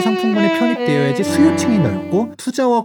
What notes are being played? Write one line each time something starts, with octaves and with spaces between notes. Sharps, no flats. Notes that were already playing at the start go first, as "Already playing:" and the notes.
Already playing: F#4
E4
B3
F#2 E3 D4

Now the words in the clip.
상품군에 편입되어야지 수요층이 넓고 투자와